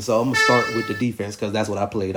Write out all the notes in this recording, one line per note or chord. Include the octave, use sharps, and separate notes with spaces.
A4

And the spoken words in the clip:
So I'm gonna start with the defense because that's what I played.